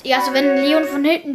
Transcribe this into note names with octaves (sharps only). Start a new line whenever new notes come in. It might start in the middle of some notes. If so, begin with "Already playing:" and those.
F#4 D5 B5
F#4 C#5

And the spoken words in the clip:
ja, also wenn Leon von hinten